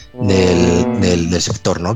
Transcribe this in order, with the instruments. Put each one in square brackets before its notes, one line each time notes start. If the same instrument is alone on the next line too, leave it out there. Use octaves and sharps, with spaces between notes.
[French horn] B2
[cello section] A#2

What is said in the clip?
del, del, del, sector ¿no?